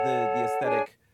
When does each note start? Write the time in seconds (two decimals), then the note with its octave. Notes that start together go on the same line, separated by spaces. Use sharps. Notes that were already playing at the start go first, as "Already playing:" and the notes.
Already playing: A4 C#5 F#5
0.62 D4 G#4 C#5 G#5